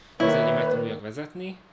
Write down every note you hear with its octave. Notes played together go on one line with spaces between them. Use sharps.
A#2 D#3 A#3 E4 B4 C#5 E5